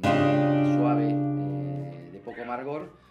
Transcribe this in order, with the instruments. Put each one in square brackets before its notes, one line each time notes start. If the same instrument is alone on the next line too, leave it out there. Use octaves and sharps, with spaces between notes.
[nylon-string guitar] C#3 D4 F4 G4 D#5